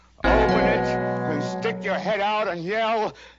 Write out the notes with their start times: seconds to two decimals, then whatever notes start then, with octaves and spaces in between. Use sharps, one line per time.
0.24 A1 B2 G#3 C4 E4 C5
0.49 F#3 C#5 F#5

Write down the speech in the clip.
open it, and stick your head out and yell,